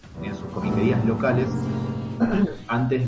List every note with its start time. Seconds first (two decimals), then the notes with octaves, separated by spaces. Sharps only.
0.15 F#1 E2 G3
0.60 A#1 E2 G#2 F#3 G3 A3
1.25 F1 A#1 G#2 A3 A#3